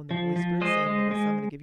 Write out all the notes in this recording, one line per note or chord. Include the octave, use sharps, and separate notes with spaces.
F3
F3
G#3 C5 D#5
G#3
G#3